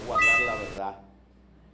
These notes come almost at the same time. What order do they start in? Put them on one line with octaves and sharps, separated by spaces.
D#6 B6 E7